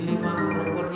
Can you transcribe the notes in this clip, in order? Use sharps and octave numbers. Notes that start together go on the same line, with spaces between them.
F3 A3
G2 A6
D#3 G3 A#6
G2 D7
D#3 G3 D7